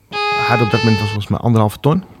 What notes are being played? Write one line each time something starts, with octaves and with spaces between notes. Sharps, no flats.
G#4
A4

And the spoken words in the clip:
hadden op dat moment was volgens mij anderhalve ton.